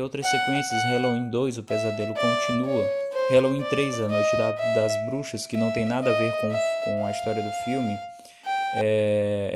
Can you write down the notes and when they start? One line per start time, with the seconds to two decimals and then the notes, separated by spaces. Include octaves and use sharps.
0.23 F#5
0.71 F#5
1.69 E5
2.17 D5
2.65 C#5
3.13 C5
3.61 D5
4.10 D#5
4.58 E5
5.55 E5
6.03 D#5
6.51 E5
7.00 F5
8.45 G5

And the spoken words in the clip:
outras sequências. Halloween 2, o pesadelo continua. Halloween 3, a noite da, das bruxas, que não tem nada a ver com, com a história do filme. É,